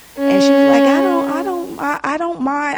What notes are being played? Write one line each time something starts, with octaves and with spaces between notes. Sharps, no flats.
C#4